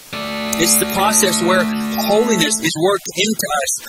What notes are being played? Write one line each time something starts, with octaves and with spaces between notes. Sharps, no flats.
A3 D5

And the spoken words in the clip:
It's the process where holiness is worked into us